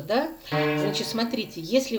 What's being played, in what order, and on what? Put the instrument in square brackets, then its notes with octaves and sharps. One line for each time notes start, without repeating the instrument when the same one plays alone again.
[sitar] D3